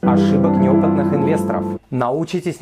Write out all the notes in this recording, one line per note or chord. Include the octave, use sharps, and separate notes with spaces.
G2 E3 G3 B4
G4
C4
D4
G2 E3 G3 E4
E4
F4
E4
G2 F3 A3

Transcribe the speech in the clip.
ошибок неопытных инвесторов, научитесь